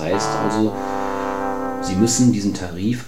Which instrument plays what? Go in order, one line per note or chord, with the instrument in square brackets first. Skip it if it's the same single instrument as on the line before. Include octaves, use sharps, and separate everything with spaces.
[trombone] A2 [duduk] D3
[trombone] G2 [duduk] C4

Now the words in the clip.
heißt also, Sie müssen diesen Tarif